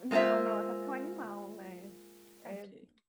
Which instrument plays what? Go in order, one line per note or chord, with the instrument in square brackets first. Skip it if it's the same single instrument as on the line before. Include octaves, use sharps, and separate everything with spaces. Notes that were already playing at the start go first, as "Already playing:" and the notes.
[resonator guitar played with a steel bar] G#3 A#3 F4 C5 E5